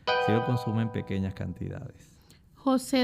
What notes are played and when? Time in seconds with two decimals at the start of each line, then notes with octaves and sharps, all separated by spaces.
0.07 B4 D#5 F#5 G5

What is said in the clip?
si lo consumen en pequeñas cantidades. José